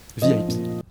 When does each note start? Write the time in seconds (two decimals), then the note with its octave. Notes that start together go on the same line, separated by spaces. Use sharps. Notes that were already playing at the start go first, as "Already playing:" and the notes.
0.22 F3 D#5
0.48 A#2